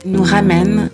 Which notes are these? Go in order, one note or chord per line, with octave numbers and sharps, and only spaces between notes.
E2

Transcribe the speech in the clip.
nous ramène,